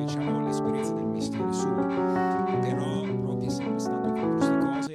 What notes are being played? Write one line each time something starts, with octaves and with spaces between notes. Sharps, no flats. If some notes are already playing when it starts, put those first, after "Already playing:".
Already playing: D3
D4
A3
G4
A3
E3
A2
C#4
F#3
G4
C#4
F#3
F#4
G3
B2
C#4
G3
B2
B3
C#4
A3
F#4
A3
E3
C#4
C#4